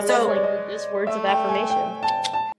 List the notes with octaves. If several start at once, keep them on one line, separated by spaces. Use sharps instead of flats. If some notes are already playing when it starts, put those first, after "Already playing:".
Already playing: G#3 D5
B4
C5
C#5
D5
D#5
A3 E5
G5
G#5
G5
A5
A5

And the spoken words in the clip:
So- love language is words of affirmation.